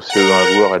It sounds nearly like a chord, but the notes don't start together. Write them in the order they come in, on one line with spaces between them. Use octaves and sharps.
F#5 A#5 A#4